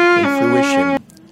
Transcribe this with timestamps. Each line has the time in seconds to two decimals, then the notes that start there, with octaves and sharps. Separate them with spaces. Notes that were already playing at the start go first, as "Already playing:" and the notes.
Already playing: F4
0.24 C#4